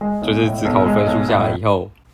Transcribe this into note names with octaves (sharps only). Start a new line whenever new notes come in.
G#3
B1
A2
B1
G#3
B1
A2